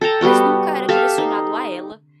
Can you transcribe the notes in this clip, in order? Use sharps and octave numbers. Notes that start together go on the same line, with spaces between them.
A4 G5 A5 A#5
G3 B3 F#4 G5
G4 A4 E5 F5
D#4